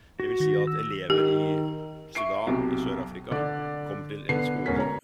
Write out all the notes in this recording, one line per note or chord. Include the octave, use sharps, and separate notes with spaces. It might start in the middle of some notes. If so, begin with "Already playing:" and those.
F#4
D#3 A#6
E6
D#3 G4
E5 C#6 C7 D7
B1 C3
D3 D5
D3 B3 C7
E1 G#2 C#4 A#4 B6
C#5 A#5